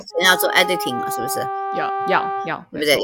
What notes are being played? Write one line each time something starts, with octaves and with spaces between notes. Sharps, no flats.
G#4
G4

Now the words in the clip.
人要做 editing 嘛，是不是？要要要，对不对？